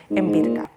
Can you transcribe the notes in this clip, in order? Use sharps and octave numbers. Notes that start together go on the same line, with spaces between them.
G#2
G#2
A#2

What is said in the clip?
en Birka.